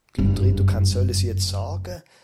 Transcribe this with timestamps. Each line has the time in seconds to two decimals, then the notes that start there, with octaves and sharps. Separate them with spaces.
0.18 F#1 G2